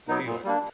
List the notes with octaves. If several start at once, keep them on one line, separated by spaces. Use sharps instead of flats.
F#3 B3 D#4
A#2
G3 A#3 D4